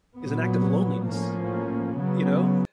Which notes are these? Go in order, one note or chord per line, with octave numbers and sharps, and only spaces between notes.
A#2 F#3 B3
A2 F3 A#3 C#4
C#3 F#3 B3